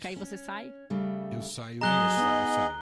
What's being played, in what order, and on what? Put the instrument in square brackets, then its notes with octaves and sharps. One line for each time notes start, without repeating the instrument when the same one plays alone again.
[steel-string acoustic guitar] C#4
C#3 G3 A3
[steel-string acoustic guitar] F2 F#3 [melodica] G#4 D#5 [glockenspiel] A#5 F#6 G7
[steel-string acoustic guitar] B3 D#4